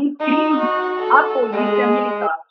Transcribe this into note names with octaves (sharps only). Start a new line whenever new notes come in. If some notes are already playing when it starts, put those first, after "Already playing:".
D#4
F#4
A4
G#3